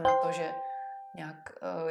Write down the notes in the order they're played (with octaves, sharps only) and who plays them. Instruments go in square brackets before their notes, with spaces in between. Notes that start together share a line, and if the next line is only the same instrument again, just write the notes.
[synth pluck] C5 C6 [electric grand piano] G5